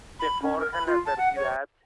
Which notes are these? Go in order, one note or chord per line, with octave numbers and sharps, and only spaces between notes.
B5
C#4
A#4
B5
F4
A5
F#5
C#5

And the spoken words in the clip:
se forja en la adversidad